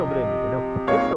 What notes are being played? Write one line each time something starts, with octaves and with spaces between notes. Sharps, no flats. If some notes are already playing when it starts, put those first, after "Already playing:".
Already playing: C3 F3 C4 D#5
A#2 G#3 C4 D#4 C#5 F5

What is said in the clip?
é o Grêmio, entendeu? Esse é